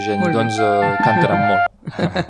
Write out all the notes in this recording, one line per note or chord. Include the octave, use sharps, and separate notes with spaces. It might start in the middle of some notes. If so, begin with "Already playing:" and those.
Already playing: G5
F5
A5
A5
G5
D5
F5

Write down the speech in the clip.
gent doncs eh, cantaran molt.